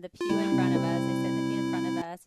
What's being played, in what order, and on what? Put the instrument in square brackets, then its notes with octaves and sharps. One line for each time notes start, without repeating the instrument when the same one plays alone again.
[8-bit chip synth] F4
[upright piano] G3 [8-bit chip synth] E4
[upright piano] C3
C4